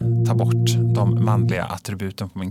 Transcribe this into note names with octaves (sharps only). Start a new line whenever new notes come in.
A#2 F3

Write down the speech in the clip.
ta bort de manliga attributen på min